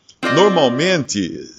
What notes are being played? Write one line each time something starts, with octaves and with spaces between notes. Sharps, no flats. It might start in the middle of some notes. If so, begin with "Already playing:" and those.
C4 F4 D5 D#5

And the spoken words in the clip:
normalmente,